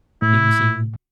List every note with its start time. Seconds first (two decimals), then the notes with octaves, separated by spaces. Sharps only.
0.22 A2 E4